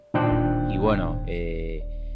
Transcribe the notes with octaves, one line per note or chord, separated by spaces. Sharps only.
A#2 D#3 D4 C5 G5 F#6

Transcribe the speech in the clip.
y bueno, eh,